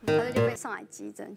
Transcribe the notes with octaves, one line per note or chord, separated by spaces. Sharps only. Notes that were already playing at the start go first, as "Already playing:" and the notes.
D#3
A#2